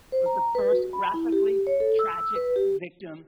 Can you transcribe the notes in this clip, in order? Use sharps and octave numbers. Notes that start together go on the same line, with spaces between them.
C5
A#5
B4
F#4
B5
E4
G4
C#5
A4
E6
B4
G4